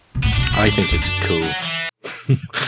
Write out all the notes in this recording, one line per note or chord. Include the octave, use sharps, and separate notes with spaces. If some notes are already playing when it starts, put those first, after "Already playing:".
B2
A2 B3
D4
B2
F#4
B2
E4
G#2 D4
D4
E2
F#2 D4
D4
F#3
E3